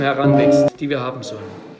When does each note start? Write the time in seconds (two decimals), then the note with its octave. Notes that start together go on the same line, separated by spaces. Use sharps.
0.24 C#3 D5
0.34 F5
0.42 D4 D5